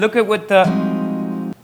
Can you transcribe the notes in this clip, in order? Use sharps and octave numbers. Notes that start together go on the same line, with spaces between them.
F3 G3 G#3 C4 D#4 F#4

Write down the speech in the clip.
Look at what the